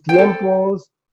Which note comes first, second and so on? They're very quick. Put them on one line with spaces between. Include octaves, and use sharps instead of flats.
G5 C5 A4